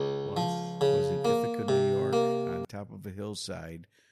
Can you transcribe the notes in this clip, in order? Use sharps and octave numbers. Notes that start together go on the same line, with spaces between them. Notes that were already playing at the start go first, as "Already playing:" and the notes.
Already playing: C#2
F3
C#3
A#3
C3
A#3